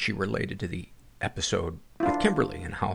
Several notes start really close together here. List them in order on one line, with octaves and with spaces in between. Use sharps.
E4 F4 D4